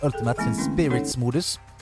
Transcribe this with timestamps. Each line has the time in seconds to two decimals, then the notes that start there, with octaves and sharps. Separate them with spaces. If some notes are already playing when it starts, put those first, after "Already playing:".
0.13 G#4 A4 G5
0.38 E3 G#3 A#3 C4 E4
0.58 D3 G#3 A3 C4 C#4 E4
0.90 C#4 D#4 A4 C#5 F#5